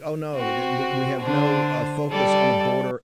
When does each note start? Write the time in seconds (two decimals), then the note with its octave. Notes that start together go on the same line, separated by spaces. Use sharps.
0.35 C4 F#4
1.21 D3 D4 C5
2.11 G3 A4 D5